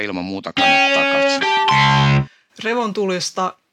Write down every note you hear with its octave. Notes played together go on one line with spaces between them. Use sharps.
C#4 G5
C#5
G4 A5
C#2 C6